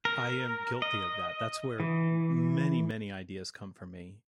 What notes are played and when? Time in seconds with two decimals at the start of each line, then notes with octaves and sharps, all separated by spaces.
0.05 A#4
0.82 D#5
1.80 E3